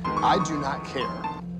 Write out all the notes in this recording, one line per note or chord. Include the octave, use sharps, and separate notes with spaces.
E2 D#3 G#3 C6
C#6
D#6
C#6
C6
A5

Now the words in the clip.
I do not care